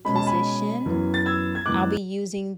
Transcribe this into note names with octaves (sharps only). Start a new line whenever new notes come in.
B2 G#3 C#4 B5
A5
G#5 B5
F#2 E3 B3
A6
E6 G#6
G#6
F#2 E3 G#3 B3 D6 F#6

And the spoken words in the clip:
position. I'll be using